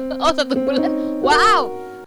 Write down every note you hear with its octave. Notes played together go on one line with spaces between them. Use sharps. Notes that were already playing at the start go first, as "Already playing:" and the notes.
Already playing: C4
C4
C#4
D#4
F#4
A#4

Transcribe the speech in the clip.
oh satu bulan, wow.